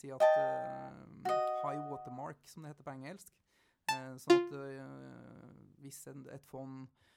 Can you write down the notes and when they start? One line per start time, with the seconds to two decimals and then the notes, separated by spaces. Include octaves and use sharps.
0.20 D#5 G5 A5
1.25 F#4 D#5
3.89 A5
4.30 F4